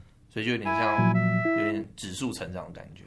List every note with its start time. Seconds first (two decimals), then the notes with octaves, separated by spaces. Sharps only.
0.65 E4 G#5
0.98 A#2 F3 F#3
1.14 E5
1.45 E4